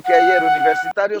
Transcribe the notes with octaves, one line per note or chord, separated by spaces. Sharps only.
F#5